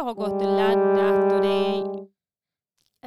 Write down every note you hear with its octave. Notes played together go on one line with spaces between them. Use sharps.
G3 G#3 G4